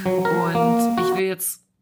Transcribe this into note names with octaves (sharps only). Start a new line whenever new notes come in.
F#3
A#4
A#3
F#4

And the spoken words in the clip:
Mhm. Und ich will jetzt,